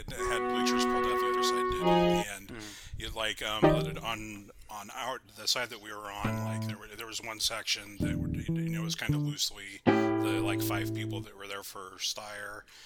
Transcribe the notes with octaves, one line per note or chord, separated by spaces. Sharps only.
B3 F#4
F3 D#4 G#4
D#3 F3 D#4 G4 D5 D#5
A2
D1 E2 D4
E3
D3
A2 C#4 E4 G4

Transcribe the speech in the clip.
had bleachers pulled out, the other side didn't, and it, like um, on on our the side that we were on, like there were there was one section that you know was kind of loosely the like five people that were there for Steyer,